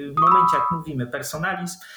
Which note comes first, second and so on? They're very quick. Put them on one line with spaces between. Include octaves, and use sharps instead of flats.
D#6 C#6 E6 B5